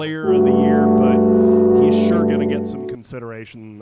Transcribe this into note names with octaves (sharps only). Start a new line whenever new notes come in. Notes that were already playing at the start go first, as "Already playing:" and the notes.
G2 A3 F#4